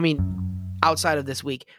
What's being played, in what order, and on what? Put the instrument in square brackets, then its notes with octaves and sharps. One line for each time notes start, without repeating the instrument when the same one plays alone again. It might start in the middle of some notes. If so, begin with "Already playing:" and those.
[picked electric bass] F#2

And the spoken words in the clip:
mean, outside of this week,